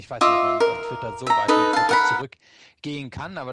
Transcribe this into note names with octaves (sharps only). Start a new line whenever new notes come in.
F4 D#5 E5 D6
A#4
E5 A#5
D#4 A4 B4
F5 A5
A#4 F#5 B5